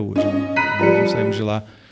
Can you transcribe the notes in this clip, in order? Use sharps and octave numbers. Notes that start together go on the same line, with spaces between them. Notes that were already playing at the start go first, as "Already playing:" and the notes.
C#4 D#5
A#5 B5 F#6 B6 D#7
F3 G3 C#7